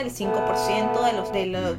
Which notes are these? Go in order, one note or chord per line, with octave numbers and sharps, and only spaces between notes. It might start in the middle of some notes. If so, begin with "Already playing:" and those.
A3 B3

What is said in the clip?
el 5% de, los, de,